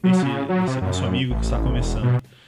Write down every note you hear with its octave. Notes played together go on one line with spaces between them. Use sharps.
F#3
C#3
F#3
C3
F#2
A1
E1
B2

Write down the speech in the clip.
eh, Esse, esse nosso amigo que está começando.